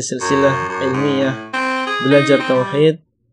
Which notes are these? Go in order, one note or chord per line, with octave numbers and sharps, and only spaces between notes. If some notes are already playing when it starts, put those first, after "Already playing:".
F#2
F#2
G#2
A2
C4
G#4
D#4
C4
G3